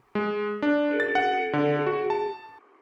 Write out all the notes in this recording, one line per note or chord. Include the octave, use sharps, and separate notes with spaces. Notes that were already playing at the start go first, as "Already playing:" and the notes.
G#3
D4
A6
F#5
D3
F#4
A5